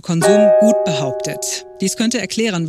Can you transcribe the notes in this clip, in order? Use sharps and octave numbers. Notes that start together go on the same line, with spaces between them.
F#4 G4 D#5 G#5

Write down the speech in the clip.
Konsum gut behauptet. Dies könnte erklären,